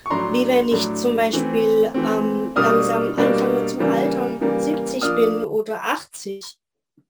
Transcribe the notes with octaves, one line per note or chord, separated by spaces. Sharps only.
C#6
A2 F#3 A3 D4 A#5 C6
A2 F#3 A3 D4
E3 A3 C4
E3 A3 C4
B2 G3 A#3 D4 D#6 F6
B2 G3 A#3 D4
C#3 E3 G3 A#3
C#3 E3 G3 A#3
F3 A#3 D4 D#6 F6